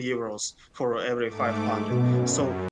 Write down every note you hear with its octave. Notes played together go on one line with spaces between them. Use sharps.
G#2 A3 D6
F#2 B2